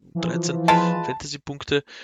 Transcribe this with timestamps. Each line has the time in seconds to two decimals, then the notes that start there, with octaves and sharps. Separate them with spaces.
0.15 E3 F3
0.68 G#3 F4 B4 A5